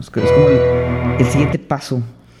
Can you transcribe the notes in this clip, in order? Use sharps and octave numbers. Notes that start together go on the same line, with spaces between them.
E2 B2 B4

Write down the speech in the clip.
es, es como el, el siguiente paso,